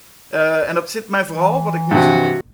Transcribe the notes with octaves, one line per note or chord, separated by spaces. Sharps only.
E3
G2 C3 F#4